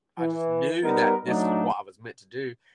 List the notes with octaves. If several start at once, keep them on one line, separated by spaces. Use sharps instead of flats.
E3
G3 B3 D#4 A#4
F#3 A3 D4 D#4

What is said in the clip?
I just knew that this is what I was meant to do,